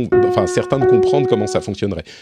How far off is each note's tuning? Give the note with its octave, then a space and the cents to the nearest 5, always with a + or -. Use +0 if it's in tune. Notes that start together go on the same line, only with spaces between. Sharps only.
F#4 -40
F#4 +5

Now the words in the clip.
enfin, certain de comprendre comment ça fonctionnerait.